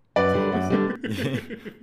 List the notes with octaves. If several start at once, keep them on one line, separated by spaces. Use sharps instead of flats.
F#2 B4 D5
D3 G3
F#2
D3 G3